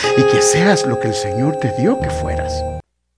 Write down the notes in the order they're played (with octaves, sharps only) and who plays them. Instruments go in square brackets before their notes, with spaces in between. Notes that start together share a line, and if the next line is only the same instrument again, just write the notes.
[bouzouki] G#4 [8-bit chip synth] C5 G5
[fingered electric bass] D1 D#2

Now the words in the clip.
y que seas lo que el Señor te dio que fueras.